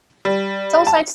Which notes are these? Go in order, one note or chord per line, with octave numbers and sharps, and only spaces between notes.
G3
A5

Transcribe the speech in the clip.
São sites